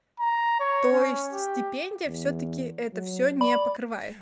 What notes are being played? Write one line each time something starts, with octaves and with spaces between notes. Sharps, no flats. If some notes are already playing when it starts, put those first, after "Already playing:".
A#5
C#5
C#4
G4
E2
F#3
D5 B5